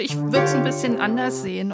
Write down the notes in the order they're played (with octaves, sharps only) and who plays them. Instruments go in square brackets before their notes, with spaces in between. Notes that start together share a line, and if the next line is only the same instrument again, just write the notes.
[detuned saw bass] D3
[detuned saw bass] D3 [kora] F4 G4 C#5
[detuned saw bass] C3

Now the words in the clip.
ich würde es ein bisschen anders sehen